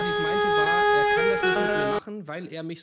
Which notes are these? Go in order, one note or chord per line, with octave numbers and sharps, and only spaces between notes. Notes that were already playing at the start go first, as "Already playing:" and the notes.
Already playing: G#4
G#4
A#4
F#4
G#3
G#3